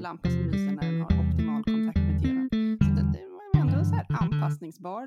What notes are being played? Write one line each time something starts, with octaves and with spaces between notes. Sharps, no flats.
E2 C3 F3
G3
E3
E2 C3 G3
A3
A3
E2 D3 G3
C4
A3
E2 D3 G3
D3
G2 D3 E3
D3
E3
D3